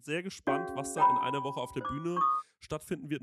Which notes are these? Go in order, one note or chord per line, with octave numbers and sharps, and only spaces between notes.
C#4 F#4 G#4 C#5 F5
C#5 G5 A#5 B5
C5 D6
C#6 D#6